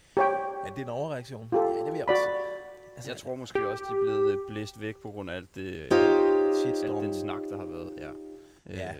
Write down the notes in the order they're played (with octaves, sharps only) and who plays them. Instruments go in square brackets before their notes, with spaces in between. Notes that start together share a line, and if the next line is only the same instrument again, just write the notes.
[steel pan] G4 C#5 G5
F4 G4 A4
F#4 D5 B5
[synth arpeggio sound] G4
[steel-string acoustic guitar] D#4 F4 G4 C5 C#5 D#5